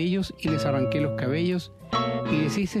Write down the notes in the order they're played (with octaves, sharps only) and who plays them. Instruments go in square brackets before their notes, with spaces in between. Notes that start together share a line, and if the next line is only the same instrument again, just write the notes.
[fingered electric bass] A2 [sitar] C#5 [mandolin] E6
[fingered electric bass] B2 [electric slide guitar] A3 A#3 [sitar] C#5 [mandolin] C#6 E6
[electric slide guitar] A2 [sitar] C#4 G#4 B4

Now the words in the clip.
ellos, y les arranqué los cabellos, y les hice